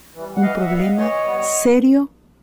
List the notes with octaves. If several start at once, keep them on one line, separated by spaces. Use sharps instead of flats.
E3 G3
F#5
E3 D#5 F5
E5 F#5
G3 B3
D#5 F5
E3 C#5 D#5
G3 B3